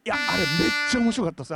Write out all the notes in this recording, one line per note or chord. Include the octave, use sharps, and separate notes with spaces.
D4